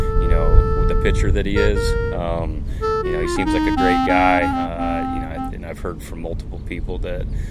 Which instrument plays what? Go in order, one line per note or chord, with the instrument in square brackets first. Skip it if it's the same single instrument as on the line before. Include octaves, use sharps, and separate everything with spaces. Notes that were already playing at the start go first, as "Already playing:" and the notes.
Already playing: [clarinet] A4
A#4
A#4
A4
F#4
F4
C#4
D#4
C4
C#4
C#4
C4
C4
C4